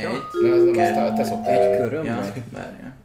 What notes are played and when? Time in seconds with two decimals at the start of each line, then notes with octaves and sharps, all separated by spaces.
0.14 D#6
0.34 F4 G#4
0.77 A3 F5 F#5
1.43 G4 B4 D#5 F5 F#5